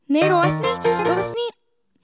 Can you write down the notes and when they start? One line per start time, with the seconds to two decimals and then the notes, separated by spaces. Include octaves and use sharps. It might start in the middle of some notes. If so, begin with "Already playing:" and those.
0.21 D#3 D#5
0.43 D#3 D5
0.63 F2 C5
0.84 F3 A#4
0.99 G#4
1.05 A#2 A#4
1.17 D5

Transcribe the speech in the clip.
Nee, daar was nie, daar was nie